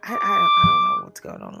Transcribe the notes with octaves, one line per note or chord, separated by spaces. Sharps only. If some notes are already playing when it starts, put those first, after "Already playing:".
D6